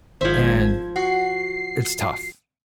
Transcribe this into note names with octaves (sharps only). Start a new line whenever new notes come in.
G#1 F3 C5 E5 G#6
F#4 C7